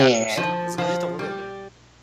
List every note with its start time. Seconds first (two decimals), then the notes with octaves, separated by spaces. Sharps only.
0.37 F3
0.78 F3
1.19 G3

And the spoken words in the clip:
難しいと思うけどね